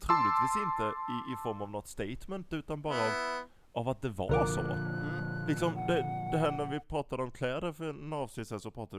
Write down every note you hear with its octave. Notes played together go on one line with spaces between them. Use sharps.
A5 C6 D6 E6
B3 E4
C2 A#2 D3 F3 A#4 D6 F#6
F#5